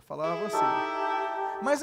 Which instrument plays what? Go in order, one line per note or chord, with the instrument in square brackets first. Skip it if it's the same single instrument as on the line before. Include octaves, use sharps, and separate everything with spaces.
[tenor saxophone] E4 [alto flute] G#4
[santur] D#4 A4 C#5 [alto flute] G4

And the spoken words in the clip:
falava a vocês. Mas